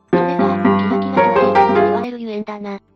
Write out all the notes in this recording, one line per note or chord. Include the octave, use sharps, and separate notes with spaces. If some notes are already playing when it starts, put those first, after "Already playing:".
F3
G2
G2
G2
F3 A#4 C#5
G#4 C5
G2
G4 A#4
G2
F4 G#4